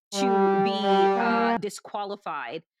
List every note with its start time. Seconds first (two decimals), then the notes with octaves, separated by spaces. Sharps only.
0.14 G3
0.83 G3
1.16 A#3